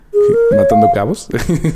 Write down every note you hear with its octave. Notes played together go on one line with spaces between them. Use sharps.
G#4
A#4
C#5
F5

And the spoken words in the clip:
Matando cabos.